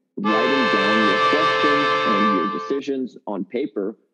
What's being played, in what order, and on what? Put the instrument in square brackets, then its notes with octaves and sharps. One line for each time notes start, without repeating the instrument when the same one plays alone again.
[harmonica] A4 C5 D6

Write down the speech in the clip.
writing down your questions and your decisions on paper